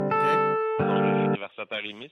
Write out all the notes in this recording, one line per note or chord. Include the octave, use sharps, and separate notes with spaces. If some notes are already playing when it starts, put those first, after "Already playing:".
Already playing: D3 G3 C4
A4
D3 G3 A#3